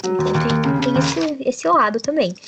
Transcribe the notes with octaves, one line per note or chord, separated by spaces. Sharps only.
F#3
D#2
D#2
D#2
C#3
C#3
D#2